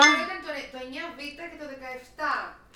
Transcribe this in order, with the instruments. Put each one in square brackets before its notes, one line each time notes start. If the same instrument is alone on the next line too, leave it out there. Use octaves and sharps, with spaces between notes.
[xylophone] D6 A6 C7